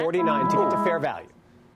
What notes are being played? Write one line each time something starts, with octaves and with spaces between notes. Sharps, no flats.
A3 E4
F3
G#3
G#3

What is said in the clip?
49 to get to fair value.